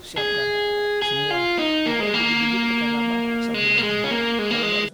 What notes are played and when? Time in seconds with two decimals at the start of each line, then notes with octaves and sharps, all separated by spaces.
0.18 G#4
1.02 G#4
1.30 F4
1.59 D#4
1.86 A#3
2.00 G#3
2.14 A#3
3.54 G#3
3.78 A#3
3.83 G#3
4.04 C#4
4.10 A#3
4.39 G#3
4.51 A#3
4.63 G#3